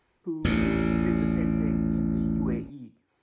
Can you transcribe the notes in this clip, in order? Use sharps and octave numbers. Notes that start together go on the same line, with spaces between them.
A1 D#2 A#2